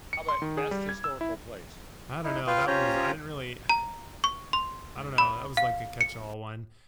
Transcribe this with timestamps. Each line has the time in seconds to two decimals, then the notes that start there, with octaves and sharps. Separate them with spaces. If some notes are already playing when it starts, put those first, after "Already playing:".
0.13 C#7
0.29 C6
0.42 D#3
0.57 G#4
0.71 G3
0.89 G#6
1.04 E6
1.21 E4
2.24 D#4 E4
2.47 F4 B4 F5 G5 C6 F6
2.67 C#4 F4 G4 C5 C#5 A#5
3.69 A#5
4.24 C#6
4.53 C6
5.18 B5
5.57 F5
6.01 C#7